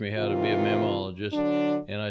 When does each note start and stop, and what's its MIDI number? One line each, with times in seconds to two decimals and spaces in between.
0.19 1.02 48
0.19 1.02 51
0.19 1.02 52
0.19 1.02 65
1.33 1.79 50
1.33 1.79 54
1.33 1.79 62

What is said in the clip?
me how to be a mammalogist, and I